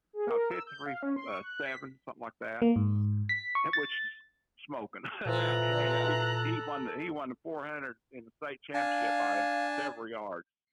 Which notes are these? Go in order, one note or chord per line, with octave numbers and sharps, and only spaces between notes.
G#4
A#4
E6
G6
F5
C#4
C6
C#6
F#6
B6
A#3
G#2
B6
C#6
A6
A#2 E3 F3 A4 A#5 F#6
D4 F5 G#5 A5